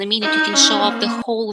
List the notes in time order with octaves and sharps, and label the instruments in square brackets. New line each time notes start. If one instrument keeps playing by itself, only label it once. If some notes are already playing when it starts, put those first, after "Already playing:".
[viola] D#4
C#4
A#3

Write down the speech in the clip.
a minute, you can show off the whole